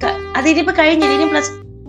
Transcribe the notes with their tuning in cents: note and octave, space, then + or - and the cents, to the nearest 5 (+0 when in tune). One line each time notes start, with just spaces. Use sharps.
G4 +10
G4 +20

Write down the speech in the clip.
അതിനിപ്പോ കഴിഞ്ഞില്ല? ഇനി പ്ലസ്.